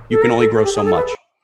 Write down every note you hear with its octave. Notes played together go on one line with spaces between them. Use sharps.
A4
A#4
A4
A4
G4
G#4
A4
B4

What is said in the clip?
You can only grow so much.